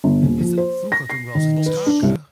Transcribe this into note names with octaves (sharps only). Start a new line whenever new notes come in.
G1
D#1
F3
C5
A#6
C7
D#3
B4
D4
C2